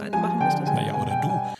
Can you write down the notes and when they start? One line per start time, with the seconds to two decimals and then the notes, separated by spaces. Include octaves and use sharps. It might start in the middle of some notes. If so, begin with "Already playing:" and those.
Already playing: G#3
0.13 F3 G#5
0.40 D3 G5
0.67 G#3 G#5
0.93 B2 G#5
1.11 G5
1.19 G3
1.29 G#5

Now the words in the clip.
eine machen müsstest? Naja, oder du.